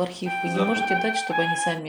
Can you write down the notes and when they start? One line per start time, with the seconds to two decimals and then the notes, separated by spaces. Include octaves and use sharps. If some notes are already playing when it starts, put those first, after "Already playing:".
0.27 G5
0.62 G5
1.31 G#5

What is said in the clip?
архив вы Зап... не можете дать, чтобы они сами